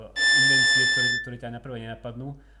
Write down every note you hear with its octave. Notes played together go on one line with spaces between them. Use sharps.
A6